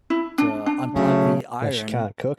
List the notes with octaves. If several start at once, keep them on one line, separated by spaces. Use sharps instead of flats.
E4
D4
D4
C#3 F#3 A3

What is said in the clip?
to unplug the Yeah, iron, she can't cook.